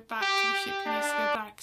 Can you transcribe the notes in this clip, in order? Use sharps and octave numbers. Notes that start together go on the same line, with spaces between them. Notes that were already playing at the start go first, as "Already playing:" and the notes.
G4
D4